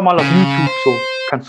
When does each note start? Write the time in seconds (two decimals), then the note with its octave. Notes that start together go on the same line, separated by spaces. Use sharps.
0.19 C#3
0.67 C5